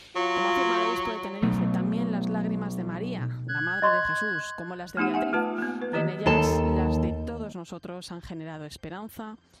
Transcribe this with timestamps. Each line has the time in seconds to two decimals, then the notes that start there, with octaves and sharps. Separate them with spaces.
0.16 F#3 F4
1.42 B1 F#3 A3 B3
3.49 F#6 G#6
3.82 D#5 C6 C#6
4.97 A3 B3 D#4 G4 F#5
5.14 G4 E5 F#5 G#5
5.33 A3 F4 B4 A5
5.58 A#3 B3
5.82 B4
5.93 D#3 E3 A#3 G4 D#5
6.26 D#2 A4 A5